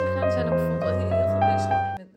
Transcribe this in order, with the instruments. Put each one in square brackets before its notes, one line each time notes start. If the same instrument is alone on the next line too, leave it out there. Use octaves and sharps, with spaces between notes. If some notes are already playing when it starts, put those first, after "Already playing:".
Already playing: [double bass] F#2 [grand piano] C5
[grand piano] D#5
[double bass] E2
[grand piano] C5
[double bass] F#2 [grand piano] D#5
[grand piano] E5
[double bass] G2
[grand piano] G5
G5